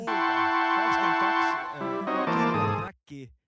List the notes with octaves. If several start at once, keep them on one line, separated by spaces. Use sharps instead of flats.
E4 F#5 G5 A5 C6 C#6
G3 E4
C4 D#4 F#4 C#5 D#5
E3 A#3 C5 A5 D6
G#2 G#4 A4 D#6